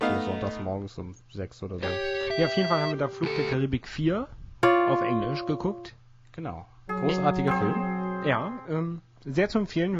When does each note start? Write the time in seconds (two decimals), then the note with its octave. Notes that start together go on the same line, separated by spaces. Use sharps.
0.01 A3 B3 D#4 F5
1.83 G4 C#5 G5
2.31 E5
3.23 D2 A4
4.63 F4 C#5 D5
6.89 F#3 G#4
7.47 C4 G#4 C5